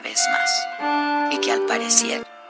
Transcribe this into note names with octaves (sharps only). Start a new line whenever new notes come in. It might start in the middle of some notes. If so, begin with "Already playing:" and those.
F5 F#5
D4 A5
G4 B4
A#3 A#4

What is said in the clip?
vez más y que al parecer,